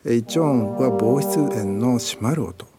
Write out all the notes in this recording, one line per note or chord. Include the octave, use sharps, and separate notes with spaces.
G3 A#3